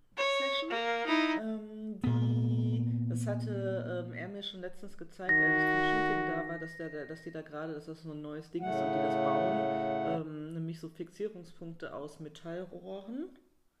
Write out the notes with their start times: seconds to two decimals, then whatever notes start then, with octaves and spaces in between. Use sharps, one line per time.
0.17 C#5
0.70 A#3
1.06 D#4 E4
2.04 A#2 B3
5.29 D#3 F#4 A#6
8.61 A2 C#3 A3 F#5